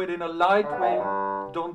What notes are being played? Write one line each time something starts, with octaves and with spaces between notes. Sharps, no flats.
D3
B3
A#2
D#3
G2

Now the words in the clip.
it in a light way, don't